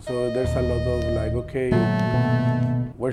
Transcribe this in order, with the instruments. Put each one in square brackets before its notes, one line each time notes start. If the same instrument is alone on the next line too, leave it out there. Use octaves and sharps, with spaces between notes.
[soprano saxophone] D#5
[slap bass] D#1 D#2
[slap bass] G2 A#2 D#3 [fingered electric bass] F#3 G3 [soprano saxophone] A3
[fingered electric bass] B2